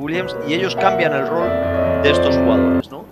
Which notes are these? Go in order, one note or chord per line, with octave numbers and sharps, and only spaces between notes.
B2 B4 C#5
A#3
B2
A#3 E5 F#5
B2
A#3
F2 D5 E5
F2
C#5 D#5
F2
F3 C5 D5
C3
F2